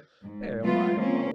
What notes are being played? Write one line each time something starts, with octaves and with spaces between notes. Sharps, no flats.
G#2
F#3 G#3 A3 B3 F4
A#3 C4 C#4